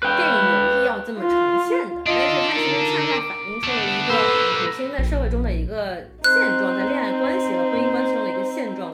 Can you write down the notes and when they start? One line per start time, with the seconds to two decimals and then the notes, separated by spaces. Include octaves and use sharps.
0.03 B4 G5
1.20 F4
2.07 D4 F4 A4 D#5
2.56 D#4 A#4
3.17 D6
3.63 A3 B3 D4
4.09 A#3 A4 B4 C5 E6
4.98 A#1
6.24 C4 D#4 C5 F#6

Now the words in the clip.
电影有意要这么呈现的，但是它其实恰恰反映出了一个女性在社会中的一个现状，在恋爱关系和婚姻关系中的一个现状。